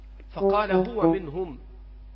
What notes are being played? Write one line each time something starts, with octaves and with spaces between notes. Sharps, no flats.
G3
F#3
E3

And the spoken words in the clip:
فقال هو منهم.